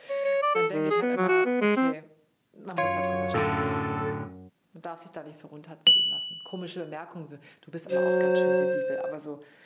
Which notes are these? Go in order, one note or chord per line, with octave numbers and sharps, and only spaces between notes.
C#5
C#5
D5
A4
D#3
G#4
B3
F#3
F#4
B3
G#3
C4
F#2 F4 C#5
A2 D3 A4
F#7
F#3 C5